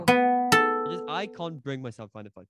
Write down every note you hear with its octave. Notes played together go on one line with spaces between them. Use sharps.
B3
A4